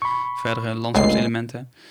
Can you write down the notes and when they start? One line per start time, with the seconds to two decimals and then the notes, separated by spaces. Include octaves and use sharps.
0.02 B5 C#6
0.94 G1 C#2 G#3 A3 C7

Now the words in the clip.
verdere landschapselementen.